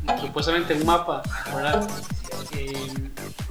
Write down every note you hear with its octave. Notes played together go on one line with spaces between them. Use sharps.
B3 C4 B4 C5 F5 G#5
G#3 A4 F5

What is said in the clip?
supuestamente en un mapa, ¿verdad? Eh,